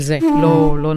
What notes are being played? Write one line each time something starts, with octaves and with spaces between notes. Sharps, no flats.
E4
D4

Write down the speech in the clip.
זה. לא, כן. לא,